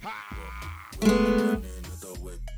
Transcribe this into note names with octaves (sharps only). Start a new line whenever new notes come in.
G#3 A3 B3